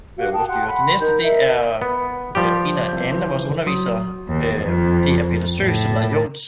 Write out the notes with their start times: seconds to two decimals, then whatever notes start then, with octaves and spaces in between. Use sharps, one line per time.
0.17 F#4 G4 F5
0.33 G5 A5 D#6
0.47 F#5 G5 C6
0.68 B5 C6
1.01 D#4 A#4 G6
1.22 A#4 D#5 E5
1.82 B3
2.35 F3 G3 G4
2.89 C2 G6
3.12 E3 C5 C6
3.66 F#3 C6 D#6
4.28 D#2
4.62 F2
5.60 A2